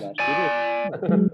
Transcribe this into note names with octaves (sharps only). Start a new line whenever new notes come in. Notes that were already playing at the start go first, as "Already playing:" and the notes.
D5 G#5
F#3 G#3